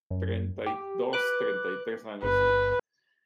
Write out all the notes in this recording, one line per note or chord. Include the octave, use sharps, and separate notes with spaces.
F#2
G4
B4 D6 F#6
G1 B4